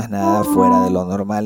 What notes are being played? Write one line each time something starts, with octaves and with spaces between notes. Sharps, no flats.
E4
C5
D4
B3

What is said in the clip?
es nada fuera de lo normal